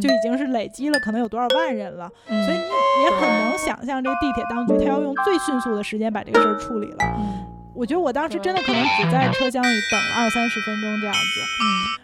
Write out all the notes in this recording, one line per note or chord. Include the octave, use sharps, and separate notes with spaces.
E5
A6
C5
E5
C#5 C6
D#4 C#6
F5 C6 D6 F#6 D#7
G3 B3 D4 A4 C#5 D#5
G5 C6 D6 E6 G6 G#6
D#4 A#4 C#5 E6
A#1 G#5 B6
C5
G4 E5
G5 A5
E3
B1
C5
F#6 G6 A#6 B6 D7
E6 D7 D#7
E6 C#7 D#7 F#7 G7
D6 E6